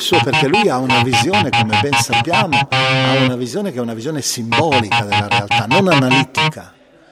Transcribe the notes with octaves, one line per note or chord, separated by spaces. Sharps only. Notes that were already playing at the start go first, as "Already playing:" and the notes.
A#2
D#3
G#3
C3
A#2
A#2
G#2
A#2
G#2
A#2
A#2
C3
C#3
C3
A#2
G#2
A#2
G#2
A#2
A#2
C3
C#3
D#3
D#3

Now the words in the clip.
suo, perché lui ha una visione, come ben sappiamo, ha una visione che è una visione simbolica della realtà, non analitica,